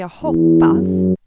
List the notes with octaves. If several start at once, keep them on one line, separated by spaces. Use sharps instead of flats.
E2
F#2